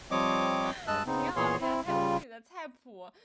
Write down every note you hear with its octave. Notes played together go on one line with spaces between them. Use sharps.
F3 G3 C4 C#5 D#5 D6
G2 G#3 D#5 A5 E6 F#6
C#3 B3 C4 D#4
A#2 E3 B3 G#4 C#5 C6
C4 E4
C#3 G3 F4